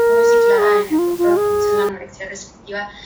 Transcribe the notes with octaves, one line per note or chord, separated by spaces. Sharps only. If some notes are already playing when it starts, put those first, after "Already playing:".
Already playing: A#4
G#4
D#4
F4
F4
G#4